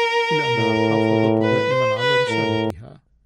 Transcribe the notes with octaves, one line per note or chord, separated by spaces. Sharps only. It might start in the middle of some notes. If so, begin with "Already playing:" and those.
Already playing: A#4
A2
B4
C5
B4
A2 A#4